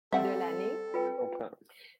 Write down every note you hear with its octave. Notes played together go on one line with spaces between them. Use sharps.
G3 C4 A4 E5 F#5
F4 B4 G5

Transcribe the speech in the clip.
de l'année comprends.